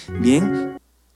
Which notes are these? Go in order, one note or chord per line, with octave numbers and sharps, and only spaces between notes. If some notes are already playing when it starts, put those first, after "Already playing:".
F#2 F#4
G#4
F#4
G#4
C#3 C#4 F#4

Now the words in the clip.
Bien,